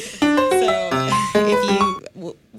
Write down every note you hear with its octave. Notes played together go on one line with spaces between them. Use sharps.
D4
C5
F#4
E5
C3
C6
G#3
B4
G3
C#6